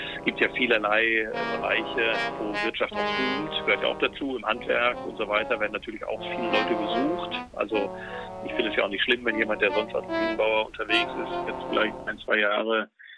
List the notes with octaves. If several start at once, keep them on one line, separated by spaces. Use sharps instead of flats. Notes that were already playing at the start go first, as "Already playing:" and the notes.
Already playing: D#2 C#3 E3 G3
E2 C#3 E3 G3 A#3
A#3
G#3
G#2 D#3 G3 G#3
D2 C#3 F#3 B3
C4
C#4
A2 F3
C4
A#3
B3
A2 F#3 C#4
B3
D#4
A#2 F#3 D4
D4
E4
D2 C3 F3 F4
F4
E4